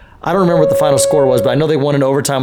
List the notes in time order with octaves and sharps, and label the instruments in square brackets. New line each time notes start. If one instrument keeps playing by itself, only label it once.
[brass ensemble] C#5